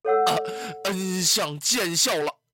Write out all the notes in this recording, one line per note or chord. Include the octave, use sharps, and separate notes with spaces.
A4 C#5 F#5 E6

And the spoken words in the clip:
啊，恩相见笑了。